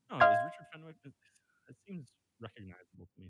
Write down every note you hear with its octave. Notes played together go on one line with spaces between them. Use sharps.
D#5 F5 C6 G#6